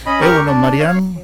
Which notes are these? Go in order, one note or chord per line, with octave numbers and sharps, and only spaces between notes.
C#4 D#5 B5
G4 A#4 C#6
D4
C#5 F5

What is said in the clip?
Egunon, Marian.